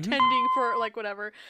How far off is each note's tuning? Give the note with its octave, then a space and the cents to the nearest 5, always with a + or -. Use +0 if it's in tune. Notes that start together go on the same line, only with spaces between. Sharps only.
C6 -25